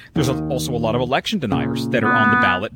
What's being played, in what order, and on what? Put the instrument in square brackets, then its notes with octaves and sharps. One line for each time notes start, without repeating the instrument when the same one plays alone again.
[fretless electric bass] D#2 D#3
A#2 C#3
[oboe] B3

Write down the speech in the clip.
There's also a lot of election deniers that are on the ballot.